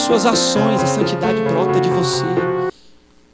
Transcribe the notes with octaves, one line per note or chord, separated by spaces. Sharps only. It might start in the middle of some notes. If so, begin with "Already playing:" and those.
Already playing: A#3 C4 D4
F3
F3
C#3
C#3
F3
A3
C#3
F#4
C#3
C3
C3
F3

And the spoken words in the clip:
suas ações, a santidade brota de você.